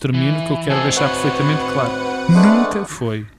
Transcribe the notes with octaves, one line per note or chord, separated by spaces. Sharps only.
E3
C4 F#4 A4 C5 G#5
B4 C#5 F#5
G#3 A3 D4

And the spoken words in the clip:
termino, que eu quero deixar perfeitamente claro. Nunca foi